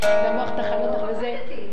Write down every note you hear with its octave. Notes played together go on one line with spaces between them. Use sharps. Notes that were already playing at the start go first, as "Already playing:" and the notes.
G#3 A#3 E4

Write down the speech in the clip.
והמוח טחן אותך וזה...